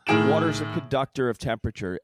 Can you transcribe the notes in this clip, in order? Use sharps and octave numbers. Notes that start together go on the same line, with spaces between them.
A2 D#3 G#4 D7 E7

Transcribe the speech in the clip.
Water's a conductor of temperature.